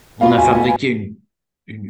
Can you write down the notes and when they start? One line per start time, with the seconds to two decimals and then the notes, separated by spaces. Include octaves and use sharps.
0.21 B2 B3 F4 F5
0.38 G#5
0.53 B2 B3 F4 G#5